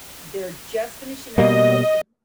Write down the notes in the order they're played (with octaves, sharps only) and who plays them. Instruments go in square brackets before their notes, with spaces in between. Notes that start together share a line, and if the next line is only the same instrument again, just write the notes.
[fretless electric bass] B2 G3 A#3 [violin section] D#5